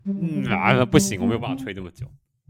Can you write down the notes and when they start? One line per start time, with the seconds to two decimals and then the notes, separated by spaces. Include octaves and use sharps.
0.05 G3
0.20 F3
0.34 G3
0.48 G3
0.62 G3
0.91 G3
1.20 A#3
1.48 C4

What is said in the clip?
嗯啊不行，我没有办法吹这么久。